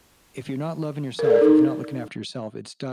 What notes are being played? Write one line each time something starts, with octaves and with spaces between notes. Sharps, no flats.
A#4
A4
D5
A4
D#4